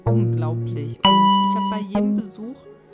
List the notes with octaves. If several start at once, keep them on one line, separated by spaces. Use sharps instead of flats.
A#2
G3 B5
G#3